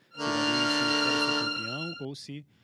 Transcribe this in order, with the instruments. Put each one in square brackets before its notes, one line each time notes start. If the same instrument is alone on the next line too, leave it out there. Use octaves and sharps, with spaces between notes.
[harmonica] D3 A3 A#4 [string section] F6